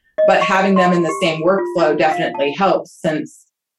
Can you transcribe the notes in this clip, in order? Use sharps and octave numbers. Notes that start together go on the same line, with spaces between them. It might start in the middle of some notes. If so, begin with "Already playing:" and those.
D#5
C#6
C6
G4
F4
F4
F5
A5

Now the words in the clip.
but having them in the same workflow definitely helps since